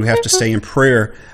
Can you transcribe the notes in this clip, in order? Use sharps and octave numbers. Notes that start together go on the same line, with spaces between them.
A#4
F#4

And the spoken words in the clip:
We have to stay in prayer.